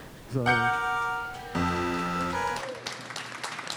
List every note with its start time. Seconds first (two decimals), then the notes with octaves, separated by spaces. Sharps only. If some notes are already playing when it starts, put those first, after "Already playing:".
0.46 A#4 F#5 D6 F6 G6 C#7
1.55 F2 F3 E6
2.33 A#4 B4 G#5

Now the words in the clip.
so yeah.